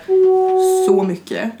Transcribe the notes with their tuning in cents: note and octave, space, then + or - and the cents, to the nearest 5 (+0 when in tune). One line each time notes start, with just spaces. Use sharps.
F#4 +20